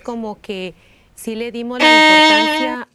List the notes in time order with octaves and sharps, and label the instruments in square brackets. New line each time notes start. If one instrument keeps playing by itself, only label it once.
[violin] D#4